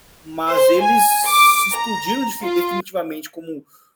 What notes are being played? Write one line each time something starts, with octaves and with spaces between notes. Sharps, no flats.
C5
G#5
D6
A#5
F4